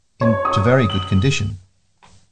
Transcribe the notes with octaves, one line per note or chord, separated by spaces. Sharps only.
C#5
D#6
F#7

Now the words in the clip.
into very good condition.